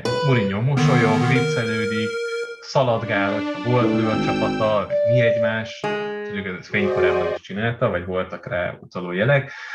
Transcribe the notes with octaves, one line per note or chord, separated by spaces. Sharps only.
B4
D3 D#3 B3
A#4
D4
A2 G5 E6
G#1
D5
G#3
F#4 G#4 C5 D5 D#5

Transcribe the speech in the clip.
Mourinho mosolyog, viccelődik, szaladgál, hogyha gólt lő a csapata, mi egymás, tudjuk, ez fénykorában is csinálta, vagy voltak rá utaló jelek,